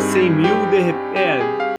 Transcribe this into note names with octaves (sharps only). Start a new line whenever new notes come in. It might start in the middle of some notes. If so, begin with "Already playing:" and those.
Already playing: G2 G3 C4 D#4 G#4
G4
G4
G#4
F5